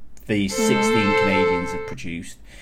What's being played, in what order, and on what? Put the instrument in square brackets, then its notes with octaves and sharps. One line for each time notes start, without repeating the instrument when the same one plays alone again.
[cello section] A4 C5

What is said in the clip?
these mm-hmm. 16 Canadians have produced.